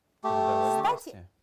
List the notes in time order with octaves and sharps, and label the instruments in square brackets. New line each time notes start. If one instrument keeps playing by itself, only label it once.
[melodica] A3 G4